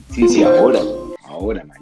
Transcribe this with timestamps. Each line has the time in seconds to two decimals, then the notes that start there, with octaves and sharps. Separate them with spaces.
0.22 F4
0.30 B3
0.38 D#4
0.45 C5